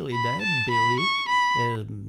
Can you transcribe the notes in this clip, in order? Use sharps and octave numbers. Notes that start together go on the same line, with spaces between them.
B5
A5
B5
C#6
B5